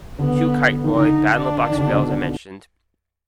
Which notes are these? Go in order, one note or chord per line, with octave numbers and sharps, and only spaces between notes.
D3 B3
D#3
D3 D#4
D4
D#3
D3
B2
D3